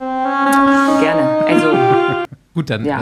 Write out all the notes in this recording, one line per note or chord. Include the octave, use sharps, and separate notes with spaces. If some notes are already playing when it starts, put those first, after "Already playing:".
Already playing: C4
C#4
C#4
C#4
D#4
F4
G4
F4